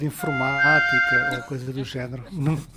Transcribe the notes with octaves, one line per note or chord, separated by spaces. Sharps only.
F5
G6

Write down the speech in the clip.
de informática ou coisa do género.